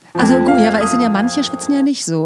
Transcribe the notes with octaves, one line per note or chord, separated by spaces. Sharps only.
F3
F2
F5
D#6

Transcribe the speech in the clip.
Also gut, ja, weil es sind ja manche schwitzen ja nicht so.